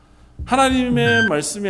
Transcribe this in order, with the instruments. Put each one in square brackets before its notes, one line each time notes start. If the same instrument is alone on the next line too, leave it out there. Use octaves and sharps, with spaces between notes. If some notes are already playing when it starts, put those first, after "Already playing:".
[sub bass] A#1
A#1
C#3
[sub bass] G#2 [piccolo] G6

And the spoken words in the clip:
하나님의 말씀이